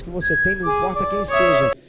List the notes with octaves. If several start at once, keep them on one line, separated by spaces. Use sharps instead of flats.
G#6
G#4 D6
D5 D6
C#5 E5 D#6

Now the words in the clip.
que você tem, não importa quem seja,